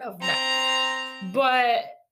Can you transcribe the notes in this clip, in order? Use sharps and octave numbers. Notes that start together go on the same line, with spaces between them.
C4 A#5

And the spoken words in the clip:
of that. But